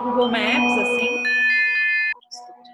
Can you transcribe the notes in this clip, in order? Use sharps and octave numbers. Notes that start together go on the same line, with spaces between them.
G7
D#7
D#7
D#7
A6
C7
A6